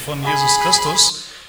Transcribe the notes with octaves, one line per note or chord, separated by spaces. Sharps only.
G#4 B5